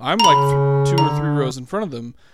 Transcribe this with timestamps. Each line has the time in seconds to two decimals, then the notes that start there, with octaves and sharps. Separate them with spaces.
0.20 A#5
0.24 C#3 B5
0.98 D3 A#5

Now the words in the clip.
I'm like th- two or three rows in front of them,